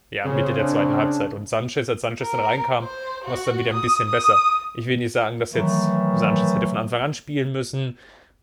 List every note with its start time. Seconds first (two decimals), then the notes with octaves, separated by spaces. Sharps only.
0.25 C#3 C4
0.56 D4
2.21 A#4
2.82 C5
3.24 F#4
3.73 D#6
4.09 D#6
5.53 D#3 E3 F#3 A3